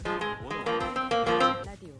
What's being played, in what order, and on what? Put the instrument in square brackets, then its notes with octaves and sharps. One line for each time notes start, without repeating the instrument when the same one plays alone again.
[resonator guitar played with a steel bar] G2 F3 G#3
G#3
G#3
G2 F3 A#3
C4
C4
A#3
G2 F3 A#3
C4